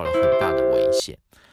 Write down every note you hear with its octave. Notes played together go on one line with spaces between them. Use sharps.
C5
E4
G4
C5
G4